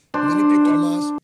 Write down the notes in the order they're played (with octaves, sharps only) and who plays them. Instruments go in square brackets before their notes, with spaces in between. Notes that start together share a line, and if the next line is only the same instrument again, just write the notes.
[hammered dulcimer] D4 C5